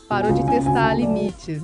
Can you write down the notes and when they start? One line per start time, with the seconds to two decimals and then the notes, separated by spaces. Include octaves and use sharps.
0.11 B2
0.21 G#5
0.29 C#2
0.48 C#3 G#5
0.66 D2 G#5
0.84 A3 A5
1.02 F#3 D5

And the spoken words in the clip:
parou de testar limites,